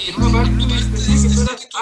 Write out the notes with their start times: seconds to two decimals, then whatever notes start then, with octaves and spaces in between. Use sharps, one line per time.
0.17 A#1 A#2 G#3 B3 E4
1.08 C#2 C#3 G#3